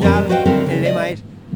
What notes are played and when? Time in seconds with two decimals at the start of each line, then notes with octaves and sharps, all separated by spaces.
0.02 F2 A#2 G3 C4 C#4 A#4
0.16 G3
0.29 F#4 B4 C5 D#5 F5 G5
0.46 D3 G3 C4 E4 A4 A#4
0.66 C#3
0.85 D5 D#5